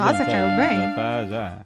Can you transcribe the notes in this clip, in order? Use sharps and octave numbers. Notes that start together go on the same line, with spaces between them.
D4 F5